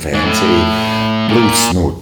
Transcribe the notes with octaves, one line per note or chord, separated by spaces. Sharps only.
G#2
A2
A#2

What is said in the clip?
Fernsehen, plus noch